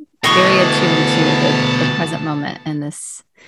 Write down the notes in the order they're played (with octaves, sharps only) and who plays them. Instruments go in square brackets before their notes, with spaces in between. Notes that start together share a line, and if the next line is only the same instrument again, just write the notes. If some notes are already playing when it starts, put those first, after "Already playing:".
[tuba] D2 [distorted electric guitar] B2 E3 [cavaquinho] D#5 C#6 D6 [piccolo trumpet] A5